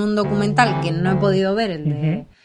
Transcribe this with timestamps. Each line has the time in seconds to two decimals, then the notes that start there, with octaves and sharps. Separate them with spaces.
0.24 D2 D3
0.65 C3 E3 G3
1.05 D2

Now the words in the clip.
un documental que no he podido ver, el de,